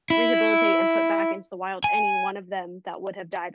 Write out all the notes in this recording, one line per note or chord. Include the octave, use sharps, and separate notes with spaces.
E4
G#5